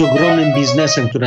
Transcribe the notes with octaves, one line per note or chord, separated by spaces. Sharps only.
E5
D#5
E5
F#5
E5
C#5
C#5
D#5
D#5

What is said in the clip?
ogromnym biznesem, który